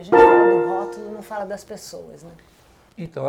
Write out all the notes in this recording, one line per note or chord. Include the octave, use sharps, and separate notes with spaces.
F4 A#4 A5